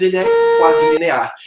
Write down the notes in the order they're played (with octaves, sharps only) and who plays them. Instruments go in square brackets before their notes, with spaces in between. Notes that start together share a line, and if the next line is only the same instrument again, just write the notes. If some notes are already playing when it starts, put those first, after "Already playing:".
[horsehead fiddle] A#4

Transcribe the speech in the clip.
ele é quase linear.